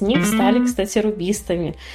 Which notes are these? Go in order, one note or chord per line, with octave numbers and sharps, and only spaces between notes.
F3
G#3
A3
B3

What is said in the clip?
них стали, кстати, рубистами,